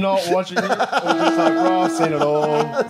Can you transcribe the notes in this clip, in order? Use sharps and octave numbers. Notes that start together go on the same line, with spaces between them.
E4
A#3